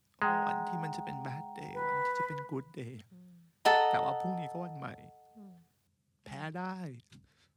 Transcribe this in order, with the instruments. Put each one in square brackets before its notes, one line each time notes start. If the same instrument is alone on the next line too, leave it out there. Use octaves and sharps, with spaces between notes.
[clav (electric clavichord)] G#3 [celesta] F#5 G5 A#5
[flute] B4
[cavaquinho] A4 D#5 F#5 A#5